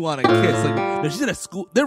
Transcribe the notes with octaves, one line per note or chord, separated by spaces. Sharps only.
G4
A2 F4
A2
G3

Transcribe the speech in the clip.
want to kiss. Like, no, she's in a school. They're